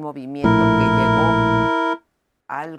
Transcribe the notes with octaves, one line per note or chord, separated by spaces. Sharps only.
A#1 A2 E4 A#4